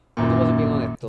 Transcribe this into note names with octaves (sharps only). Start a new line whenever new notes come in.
G#1 F#2 A#2